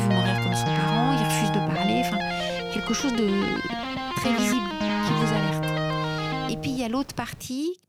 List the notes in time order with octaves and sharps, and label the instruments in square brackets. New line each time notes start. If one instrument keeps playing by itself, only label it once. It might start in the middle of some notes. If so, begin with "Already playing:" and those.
Already playing: [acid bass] A#2
[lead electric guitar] D#5
G#5
F5
G#5
[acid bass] D#3
[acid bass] F3 [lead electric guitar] F5
[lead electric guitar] G#5
F5
D#5
C5
A#4
G#4
A#4
G#4
F4
G#4
C5
A#3
C4
[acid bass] D#3 [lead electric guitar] C4
[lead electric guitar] F4
[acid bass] A#3 [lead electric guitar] G#4
[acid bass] G#3 [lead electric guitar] G#4
[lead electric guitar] F4
D#4
[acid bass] G#3
[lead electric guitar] D#4
[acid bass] D#3 [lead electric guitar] F4
[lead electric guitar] G#4
A#4
C5
D#5
C5
A#4
G#4
C4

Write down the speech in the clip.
veut mourir comme son parent, il refuse de parler. Enfin, quelque chose de très visible qui vous alerte. Et puis il y a l'autre partie,